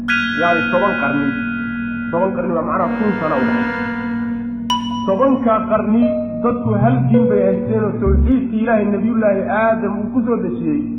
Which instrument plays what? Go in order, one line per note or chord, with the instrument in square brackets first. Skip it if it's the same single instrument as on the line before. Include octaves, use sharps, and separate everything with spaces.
[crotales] F6 F#6 G#6 B6 D#7 F7
[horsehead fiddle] A#3 B3
[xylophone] B5
[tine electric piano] D#5
A#2
C3
B4
A#2
C#2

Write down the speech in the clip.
yaani toban qarni. Toban qarni waa macnaha kun sana udhexaysa tobankaa qarni dadku hal diin bay haysteen oo tawxiidkii ilaahay nabiyullaahi aadam uu ku soo dejiyey